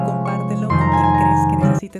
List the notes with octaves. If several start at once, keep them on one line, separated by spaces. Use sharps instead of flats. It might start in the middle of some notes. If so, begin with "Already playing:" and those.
Already playing: C3 F3 G#3 C#4
C#6
F2 D#3 G#3 C6
A#5
G#5
G#5
A#5
C#3 G3 C4